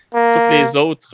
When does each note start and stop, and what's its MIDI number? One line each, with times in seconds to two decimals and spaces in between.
0.15 0.69 58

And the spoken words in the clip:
tous les autres